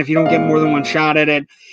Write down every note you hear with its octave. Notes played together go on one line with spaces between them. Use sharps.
D#5
A#2 G#3 B3 F5
F5